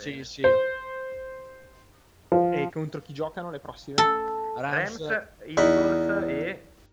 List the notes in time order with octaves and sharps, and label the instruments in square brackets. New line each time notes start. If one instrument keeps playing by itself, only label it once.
[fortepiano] C5
F3
[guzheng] A4
[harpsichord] E2 D#4 B5